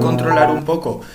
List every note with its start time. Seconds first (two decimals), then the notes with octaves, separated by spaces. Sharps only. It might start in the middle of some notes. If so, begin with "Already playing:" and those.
Already playing: B2 A3
0.31 A5
0.41 F#5